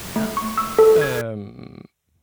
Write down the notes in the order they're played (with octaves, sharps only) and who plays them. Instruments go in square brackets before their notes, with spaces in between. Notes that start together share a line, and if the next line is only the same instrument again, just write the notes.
[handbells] A3
C#6
E6
A4
G#6